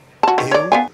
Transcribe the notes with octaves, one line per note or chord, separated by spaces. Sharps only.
F#4 A5
D#3
C#5 D5
B3 F5 G#5